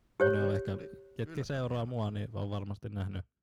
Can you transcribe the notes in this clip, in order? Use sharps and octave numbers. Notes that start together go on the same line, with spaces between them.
G4 C5 C#5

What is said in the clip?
Moni on ehkä, tuli ketkä yllättävän seuraa mua, niin on varmasti nähnyt